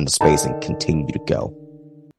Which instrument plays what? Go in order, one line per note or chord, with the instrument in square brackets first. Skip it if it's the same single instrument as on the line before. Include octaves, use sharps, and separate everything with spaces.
[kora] D3 D#3 A4 [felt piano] A5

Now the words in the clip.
into space and continue to go.